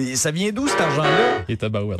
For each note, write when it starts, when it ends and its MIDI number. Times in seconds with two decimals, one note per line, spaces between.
0.66 0.93 46
0.66 0.93 49
0.66 0.93 55
1.03 1.35 45
1.03 1.35 49
1.03 1.35 57
1.03 1.35 66
1.03 1.35 78